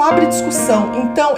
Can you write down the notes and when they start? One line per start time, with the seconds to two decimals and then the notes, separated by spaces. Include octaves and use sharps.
0.11 A#2 C5 F5
0.54 A#3 D#4